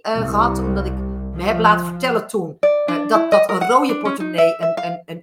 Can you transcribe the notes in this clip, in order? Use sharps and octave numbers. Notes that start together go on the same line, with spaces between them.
C2
F3
D5
D4
E4
D#5
A#4
F#5
D4
C#4
D#4
E5
E5
F5